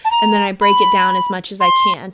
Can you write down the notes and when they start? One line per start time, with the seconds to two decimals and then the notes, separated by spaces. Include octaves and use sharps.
0.05 A5
0.11 A#5
0.61 B5
1.60 C6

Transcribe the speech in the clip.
and then I break it down as much as I can.